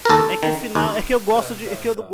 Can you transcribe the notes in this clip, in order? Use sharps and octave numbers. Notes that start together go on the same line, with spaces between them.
A#4
D#2 A4
D#3
D#2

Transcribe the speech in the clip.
É que o final. É que eu gosto de. É que eu Tá, tá, tá.